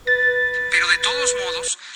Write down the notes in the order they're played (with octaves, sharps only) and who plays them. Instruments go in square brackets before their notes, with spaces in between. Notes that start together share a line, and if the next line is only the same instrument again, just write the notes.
[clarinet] B4 [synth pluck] A6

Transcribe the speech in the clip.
Pero de todos modos,